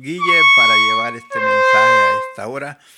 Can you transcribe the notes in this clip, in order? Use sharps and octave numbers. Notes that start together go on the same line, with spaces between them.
C#6
C5